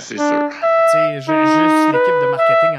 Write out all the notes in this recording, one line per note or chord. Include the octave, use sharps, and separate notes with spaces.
D4
E5
D#4
B4
E5